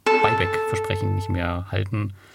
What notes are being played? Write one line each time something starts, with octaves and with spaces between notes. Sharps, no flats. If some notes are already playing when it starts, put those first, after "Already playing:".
A4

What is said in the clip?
Buyback-Versprechen nicht mehr halten.